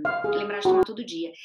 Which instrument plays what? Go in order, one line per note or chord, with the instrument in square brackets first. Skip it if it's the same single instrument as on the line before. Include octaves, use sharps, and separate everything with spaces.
[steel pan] F5
G#4
F#4